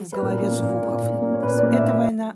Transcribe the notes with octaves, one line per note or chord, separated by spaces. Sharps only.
B4
A#2 A#4
A#3
A#2
A#3
A#2
A#3
C#5
A#2 B4
D5
A#3
E5
A#2
E5